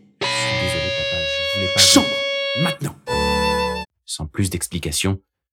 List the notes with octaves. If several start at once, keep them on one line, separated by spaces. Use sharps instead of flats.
C#5 B5
D2 F#3 A4 B4 A5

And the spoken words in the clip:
Je suis désolé, papa, je voulais pas... Chambre Maintenant Sans plus d'explications,